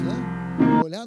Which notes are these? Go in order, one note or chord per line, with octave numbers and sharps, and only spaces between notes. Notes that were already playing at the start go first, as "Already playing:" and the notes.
Already playing: C2 C3 F3
C3 D#3 A#3